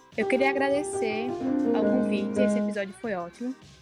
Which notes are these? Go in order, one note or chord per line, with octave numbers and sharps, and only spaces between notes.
G4
G4
G#4
G4
G4
G4
F4
C4
D4
A#3
G#3
G#3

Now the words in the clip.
eu queria agradecer ao convite, esse episódio foi ótimo.